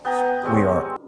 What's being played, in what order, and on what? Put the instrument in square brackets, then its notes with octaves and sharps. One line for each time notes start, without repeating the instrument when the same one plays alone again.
[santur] B3 G5 A#5 D#6
G3 G#3 C4 C#5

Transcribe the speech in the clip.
We are